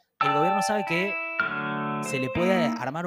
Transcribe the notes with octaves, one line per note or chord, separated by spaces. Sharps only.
D5 G5 A5 E6
E4
D3 F#3 A3 F6
C5
A#3 D#4 E4